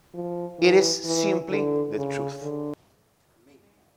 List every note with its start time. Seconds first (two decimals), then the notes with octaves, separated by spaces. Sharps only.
0.14 F3
0.59 E3
1.04 E3
1.50 D3
1.97 C#3
2.42 D3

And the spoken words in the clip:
it is simply the truth.